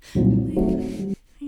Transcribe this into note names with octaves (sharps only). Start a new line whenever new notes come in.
C2 A#2 F#3 C4 D#4
F#2 F#3 A3 C4 D#4
G3